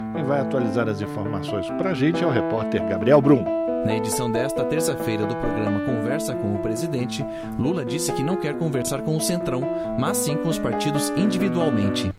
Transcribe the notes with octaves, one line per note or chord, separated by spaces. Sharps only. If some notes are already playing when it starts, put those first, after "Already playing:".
Already playing: A2
E3
A3
C4
D3
D3
D3
E4
C3
C3
E3
E4
A3
E4
A3
E4
E4
B3
A4
A4
E4
B3
E3
E3
E3
D4
D4
A3
E4
F3
E4
F3
A2
E4
A2
B3
F3
G#4
F4
B2
E4
A3
E4
F3
E4
A2
B3
D4
G#3
G#4
D4
B2
B2
D4
B2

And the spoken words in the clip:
Quem vai atualizar as informações para a gente é o repórter Gabriel Brum. Na edição desta terça-feira do programa Conversa com o Presidente, Lula disse que não quer conversar com o Centrão, mas sim com os partidos individualmente.